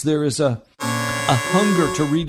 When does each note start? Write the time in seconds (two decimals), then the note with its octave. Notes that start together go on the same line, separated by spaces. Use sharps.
0.81 A#2 D3 C4 C#4 C#5
1.44 F3 F#3